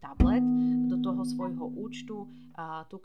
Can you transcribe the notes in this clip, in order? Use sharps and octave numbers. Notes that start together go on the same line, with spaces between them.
D#3 B3